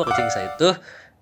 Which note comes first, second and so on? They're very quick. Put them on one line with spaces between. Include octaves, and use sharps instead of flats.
E6 D6 F#5 F5 D5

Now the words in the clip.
gue kencing saat itu